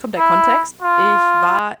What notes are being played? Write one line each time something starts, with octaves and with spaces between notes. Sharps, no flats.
E4
F4